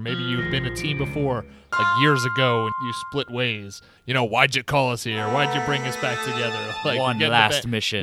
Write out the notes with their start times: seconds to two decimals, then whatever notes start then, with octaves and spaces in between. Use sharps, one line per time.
0.08 F3 F6
0.38 A#1 G#2 D#3 A#6 C7
0.77 G2 D7
0.96 C#2 C3
1.73 C6 F6
5.14 A3 B3 F#4 A4 A#4
5.93 A5 D#6 A6